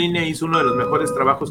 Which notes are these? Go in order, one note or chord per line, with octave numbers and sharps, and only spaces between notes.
B2 C#4 B4 D#6